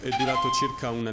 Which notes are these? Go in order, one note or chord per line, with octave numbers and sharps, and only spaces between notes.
G5
G#5
F5
C6